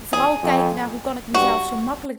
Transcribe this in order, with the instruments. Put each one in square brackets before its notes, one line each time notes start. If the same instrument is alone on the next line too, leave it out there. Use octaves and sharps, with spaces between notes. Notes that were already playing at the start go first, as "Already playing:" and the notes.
[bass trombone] E2 [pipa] G#4
[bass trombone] F2
[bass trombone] G2 [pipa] F#4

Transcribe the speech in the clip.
vooral kijken naar hoe kan ik mezelf zo makkelijk